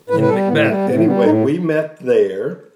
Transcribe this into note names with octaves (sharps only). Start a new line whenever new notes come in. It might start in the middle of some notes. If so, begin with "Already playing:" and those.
A2 B4
B4
G3 A4
A2 B3
G3 A3
A2 B3
A3
G3 B3
A2 D#4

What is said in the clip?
In Macbeth. Anyway, we met there.